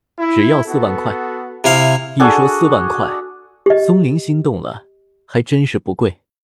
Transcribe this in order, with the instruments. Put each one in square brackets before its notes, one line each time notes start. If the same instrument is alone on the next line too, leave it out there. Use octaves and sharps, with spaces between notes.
[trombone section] E4
B3 F#4 A4
[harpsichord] C3 E4 F5
[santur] D4 F#4 G#4 A4
[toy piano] G4 D#5